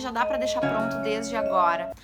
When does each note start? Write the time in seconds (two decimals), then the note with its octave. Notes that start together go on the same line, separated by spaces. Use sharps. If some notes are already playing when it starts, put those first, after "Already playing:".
Already playing: A3
0.19 D#5
0.62 C#3 F#3 C#4 E5
1.03 C#5
1.37 D#5
1.46 E5